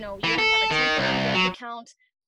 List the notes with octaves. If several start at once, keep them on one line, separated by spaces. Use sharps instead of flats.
E3
A4
D#3
C2
F#3